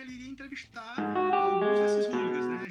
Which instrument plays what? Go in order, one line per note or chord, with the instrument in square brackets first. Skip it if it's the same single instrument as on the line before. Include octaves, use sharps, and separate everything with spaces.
[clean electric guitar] G#2
F#4
G4
G#3
B2